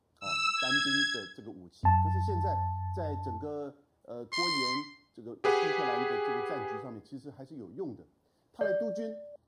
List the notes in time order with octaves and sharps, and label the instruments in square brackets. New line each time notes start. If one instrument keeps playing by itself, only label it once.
[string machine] E6
G#6
[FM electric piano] F#2 A5
[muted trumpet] C6
[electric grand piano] G4 G#4 B4 F#5
[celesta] D5